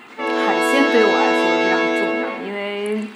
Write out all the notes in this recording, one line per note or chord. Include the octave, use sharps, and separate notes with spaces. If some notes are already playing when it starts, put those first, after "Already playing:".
B3 E4 A4 C#5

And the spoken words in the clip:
海鲜对于我来说是非常重要的，因为